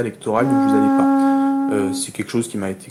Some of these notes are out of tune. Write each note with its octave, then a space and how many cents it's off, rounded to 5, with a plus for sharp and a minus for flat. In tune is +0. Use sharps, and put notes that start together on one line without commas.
C#4 -25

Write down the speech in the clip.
électoral ne vous allait pas. c'est quelque chose qui m'a été